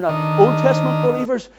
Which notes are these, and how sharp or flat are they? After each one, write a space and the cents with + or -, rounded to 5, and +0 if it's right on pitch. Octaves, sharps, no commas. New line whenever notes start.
D#3 +0 D4 +0 D#5 +0